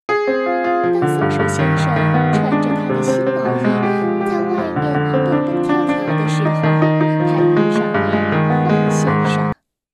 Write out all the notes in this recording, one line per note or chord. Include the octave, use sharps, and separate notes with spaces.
G#4
C4
F4
F4
F3
D3
G2
G2
D#3
D#3
D#3
B3
G#3
D4
D4
C3
C4
C4
B2
G#3
G4
F3
G4
F3
F2
D3
D3
C4
D4
F3
D4
D4
D#3
D#3
D#4
D#3
D#4
D#4
F3
F3
G#3
G#3
G2
G#3
D#3
B3
G#3
D#3
G#2
G#2